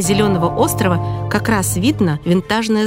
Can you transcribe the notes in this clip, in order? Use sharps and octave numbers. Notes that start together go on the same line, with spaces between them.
A1 G#2 D3 F3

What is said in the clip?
зеленого острова, как раз видно винтажное